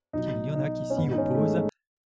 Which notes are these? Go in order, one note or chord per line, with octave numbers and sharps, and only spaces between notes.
B1 B2 F#3 D#4
D#4
C#4
G#1 G#2 E3 B3
D#4
C#4
A3
G#3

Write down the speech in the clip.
qu'il y en a qui s'y opposent.